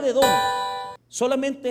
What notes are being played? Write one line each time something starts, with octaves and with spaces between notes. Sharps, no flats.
B4 D5 G5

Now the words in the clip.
de dónde. Solamente